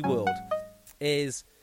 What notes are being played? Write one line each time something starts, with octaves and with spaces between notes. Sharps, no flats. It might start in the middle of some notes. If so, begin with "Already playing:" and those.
G#2 F#3 C#4 G#5
F#5
D#5